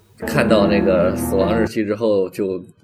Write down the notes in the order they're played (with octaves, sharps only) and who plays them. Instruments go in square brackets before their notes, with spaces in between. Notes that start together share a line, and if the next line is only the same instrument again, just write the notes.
[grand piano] E2 [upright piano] A3
[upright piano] G#3
[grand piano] B3
[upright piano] E3
[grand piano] E2 [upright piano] F3
[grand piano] E2
B2
E2
[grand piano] B2 [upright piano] F3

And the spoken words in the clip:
看到那个死亡日期之后，就